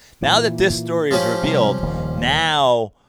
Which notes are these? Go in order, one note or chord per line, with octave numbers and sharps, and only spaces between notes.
A#2 E3
F3 C#4 G4
C3 G3
D#1 D#2